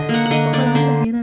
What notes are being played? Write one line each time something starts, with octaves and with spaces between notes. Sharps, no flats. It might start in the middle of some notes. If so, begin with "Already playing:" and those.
Already playing: D3 D#5
A#3
F#5
F#5
D3 D#5
A#3 D5
D3 C5